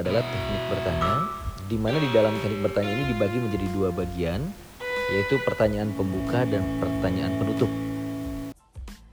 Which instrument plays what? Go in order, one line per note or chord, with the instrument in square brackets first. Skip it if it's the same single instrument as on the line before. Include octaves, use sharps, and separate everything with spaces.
[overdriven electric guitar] B2 E4
[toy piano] D6 E6
[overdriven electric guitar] G4 C#5
F4
[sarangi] B4
[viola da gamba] A2 E3 C#4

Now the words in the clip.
adalah teknik bertanya, di mana di dalam teknik bertanya ini dibagi menjadi dua bagian, yaitu pertanyaan pembuka dan pertanyaan penutup.